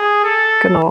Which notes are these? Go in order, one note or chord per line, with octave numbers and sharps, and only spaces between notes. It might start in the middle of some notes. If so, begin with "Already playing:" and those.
Already playing: G#4
A4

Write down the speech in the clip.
Genau.